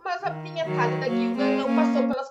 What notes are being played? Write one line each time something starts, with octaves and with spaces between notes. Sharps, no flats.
D#3
D#3 F#3
F#3 A#3
G#3 C4
A#3 C#4